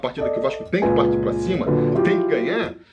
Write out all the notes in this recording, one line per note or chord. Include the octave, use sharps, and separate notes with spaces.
A4 D5 D#5
C#2 A#2 F4 B4 G#5
A#2 D3 F#3 B4
F#3 E4 F4 G4